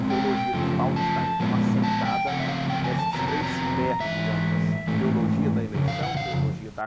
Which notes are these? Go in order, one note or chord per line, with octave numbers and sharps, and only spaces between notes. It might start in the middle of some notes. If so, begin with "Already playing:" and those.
Already playing: B2 G#3 C4
G5
F#2 C#3 F3 A3
A5
A#2 F3 G#3 B3
A5
G5
C#3 F3 A3 C4 F#5
E5
F5
G5
G#5
A5
F2 C3 D#3 F#3 B3 A#5
A5
A#5
G#2 E3 E5
G#2 E3 A3
F2 C#3
F5
F#5
F5